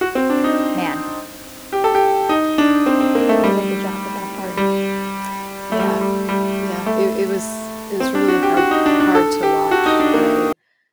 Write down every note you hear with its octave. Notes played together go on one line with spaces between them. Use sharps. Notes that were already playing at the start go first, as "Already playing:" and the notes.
F#4
C4
D4
D#4
G4
A4
G4
D#4
D4
C4
C4
A#3
A3
G3
G3
A3
G3
A3
G3
G3
A3
C4
D4
F#4
G4
F#4
D#4
D4
D4
A4
G4
F#4
D#4
D4
A#3